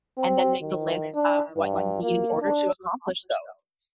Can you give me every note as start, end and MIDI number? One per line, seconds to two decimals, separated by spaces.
0.18 0.54 60
0.61 1.08 51
1.14 1.41 62
1.57 1.99 43
2.02 2.38 58
2.41 2.69 62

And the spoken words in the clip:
and then make a list of what you need in order to accomplish those.